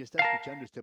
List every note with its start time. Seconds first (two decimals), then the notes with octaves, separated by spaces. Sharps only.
0.19 F5
0.22 A5
0.25 A#4